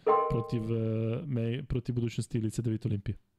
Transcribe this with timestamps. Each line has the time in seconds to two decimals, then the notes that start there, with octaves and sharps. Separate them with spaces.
0.07 A4 A#4 D#5 G5 C6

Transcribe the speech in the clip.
protiv, me, protiv budućnosti ili CDVita Olimpije?